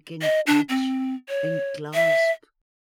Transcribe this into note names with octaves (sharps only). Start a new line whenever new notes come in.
D#5
D4
C4
C#5
E5